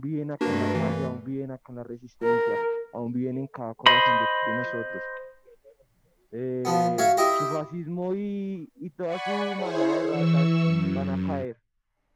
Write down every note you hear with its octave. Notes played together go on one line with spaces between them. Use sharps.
G2 A3 A#3 D4 F#4 B4
E3
A#4
C5 D#5 B5
F3 B3
F#4 C#5 E5 F5
E4 G4 D#5 E5
D5 F#5 G#5 B5 C#6
E4 G#4 C5 C#5
E3 C#6 E6
F#2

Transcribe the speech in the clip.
viven acá en la calle, aún viven acá en la resistencia, aún viven en cada corazón de, nosotros. Eh, su fascismo y, y toda su manada de ratas van a caer.